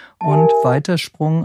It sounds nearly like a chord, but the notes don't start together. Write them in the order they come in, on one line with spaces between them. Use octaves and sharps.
A5 E5 G4 G#5 A#4